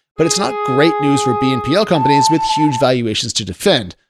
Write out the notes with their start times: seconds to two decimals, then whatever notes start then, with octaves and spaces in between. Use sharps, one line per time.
0.17 G#4
1.94 A5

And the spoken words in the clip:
But it's not great news for BNPL companies with huge valuations to defend.